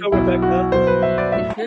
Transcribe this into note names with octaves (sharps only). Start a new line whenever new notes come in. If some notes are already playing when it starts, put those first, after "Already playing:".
B1 B2 F#3 E4
F#4
B1 B2 F#3 C5
B4
E5
D5
A2 F#3 E5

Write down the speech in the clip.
go, Rebecca no,